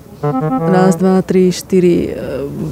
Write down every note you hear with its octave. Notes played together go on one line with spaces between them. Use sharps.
D3
C4
D#3
C4
E3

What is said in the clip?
raz, dva, tri, štyri, e,